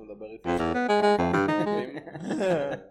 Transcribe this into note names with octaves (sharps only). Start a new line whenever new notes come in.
F2
E2
B3
G#3
G#3
F2
G2
D#4
G#3